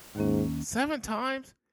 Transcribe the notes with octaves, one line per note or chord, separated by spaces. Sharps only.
D#2 G#2 D#3 A#3 C#4